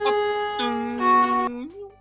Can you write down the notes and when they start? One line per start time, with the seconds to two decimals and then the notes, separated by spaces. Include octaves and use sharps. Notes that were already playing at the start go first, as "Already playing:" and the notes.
Already playing: G#4
0.99 F#4